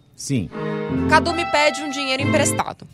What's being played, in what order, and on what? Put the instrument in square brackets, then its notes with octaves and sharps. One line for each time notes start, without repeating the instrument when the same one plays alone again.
[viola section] D#3 G#3
[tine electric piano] F2 C3 [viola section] A3
[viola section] E5 [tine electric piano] G5 E6
[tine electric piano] G#2 C3 [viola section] A3 C5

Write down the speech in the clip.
Sim. Cadu me pede um dinheiro emprestado.